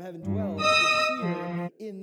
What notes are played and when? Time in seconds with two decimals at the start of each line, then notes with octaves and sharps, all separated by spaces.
0.24 G2
0.62 D#5 D#6 E6
1.21 F3